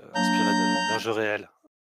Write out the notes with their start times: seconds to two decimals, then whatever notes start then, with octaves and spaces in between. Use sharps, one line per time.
0.15 F#3 A#3 D4 A#5 G6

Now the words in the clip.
inspiré d'un jeu réel.